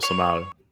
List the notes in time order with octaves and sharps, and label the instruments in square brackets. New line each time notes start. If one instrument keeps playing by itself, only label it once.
[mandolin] C#5